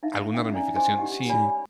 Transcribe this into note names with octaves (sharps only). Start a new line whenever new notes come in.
D#4 E4 E5 F5
C#4 D#4 E4 E5 G5
D5 G5 G#5 A#5
E4 C5 D#5 G#5 C6 D6
D#4 E4 G4 D#5 F#5
C#5 D5 G#5 B5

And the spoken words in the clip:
¿Alguna ramificación? Sí. Sí.